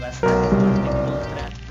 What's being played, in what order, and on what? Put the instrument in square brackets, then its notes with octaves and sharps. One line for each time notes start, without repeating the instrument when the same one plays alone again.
[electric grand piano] B1 A#4 [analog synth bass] F#3
[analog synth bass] C2 [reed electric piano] G3
[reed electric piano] D5